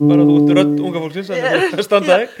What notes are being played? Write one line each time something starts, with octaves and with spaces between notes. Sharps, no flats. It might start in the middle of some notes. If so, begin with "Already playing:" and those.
Already playing: D3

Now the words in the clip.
Bara þú ert rödd unga fólksins, þannig að standa þig.